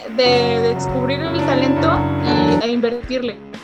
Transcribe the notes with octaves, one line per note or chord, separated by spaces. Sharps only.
F#2 C#3 F#3 F#4
F#2 C#3 F#3
F#2 C#3 F#3 E4
D4
E4
F#2 C#3 F#3
E2 D3 F#3 D4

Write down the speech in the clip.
de, descubrir el talento y, e invertirle,